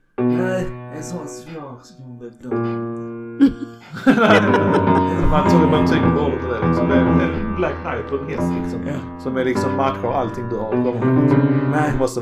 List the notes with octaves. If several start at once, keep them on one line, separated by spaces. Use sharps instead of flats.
B2
A#2
G#2
G2
F#2
F#2
F2
F2
A#2
E2
E2
F2
F2
E2
F2
G2
B2
C3
D3
C#3